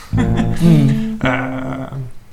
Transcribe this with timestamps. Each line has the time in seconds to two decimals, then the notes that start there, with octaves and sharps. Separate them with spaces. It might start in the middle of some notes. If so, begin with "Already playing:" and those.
0.13 A1 A#2
0.65 A3
1.24 C4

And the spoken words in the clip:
Mm. Eh,